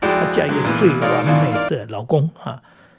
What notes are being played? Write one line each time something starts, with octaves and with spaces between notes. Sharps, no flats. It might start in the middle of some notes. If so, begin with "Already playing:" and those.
F2 G#3 E4 F#4 D5 G5
D3 F#3 G#3
A#2 E3 B3
G#3 D#4 F4 A#4 C#5 D5
G#2 B2 E3 D4 F4 F5
F4 A#4 D5